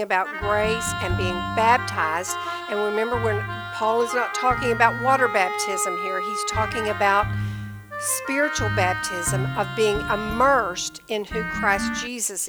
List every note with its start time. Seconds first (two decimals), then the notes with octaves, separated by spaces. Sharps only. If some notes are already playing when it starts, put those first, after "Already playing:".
0.24 D4
0.33 D#4
0.41 G2 F4
0.64 F2
0.87 G2
1.09 G2
1.78 G4
1.95 G#4
2.28 F4
2.46 F4
3.13 G#2 G4
3.47 F4
3.82 F4
3.99 F4
4.09 G#4
4.16 G4
4.33 G#4
4.50 A#2 A#4
5.18 G#4
6.49 G#4
6.54 G2 G4
6.71 D#4
6.88 F4
7.05 G4
7.22 G#2
7.91 D5
8.08 C5
8.25 A#4
8.42 D#4
8.58 G#2
9.26 C3 F4
9.95 D3
10.29 D#3
11.31 F3 D#4
11.54 G#3
11.65 D4
11.77 A#3